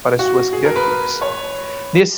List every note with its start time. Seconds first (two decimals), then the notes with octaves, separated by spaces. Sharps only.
0.19 F#4
0.53 G#4
0.65 A#4
0.76 B4
1.21 C#5